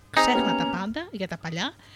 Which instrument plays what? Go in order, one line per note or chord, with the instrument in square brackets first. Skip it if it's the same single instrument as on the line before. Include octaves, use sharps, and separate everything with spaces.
[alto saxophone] C4 [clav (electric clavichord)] D#4 G#4 [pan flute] A#5
[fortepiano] A#3 B3 G4 [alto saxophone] C#4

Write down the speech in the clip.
Ξέχνα τα πάντα για τα παλιά